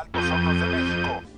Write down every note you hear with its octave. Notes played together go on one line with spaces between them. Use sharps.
F2 G6 D#7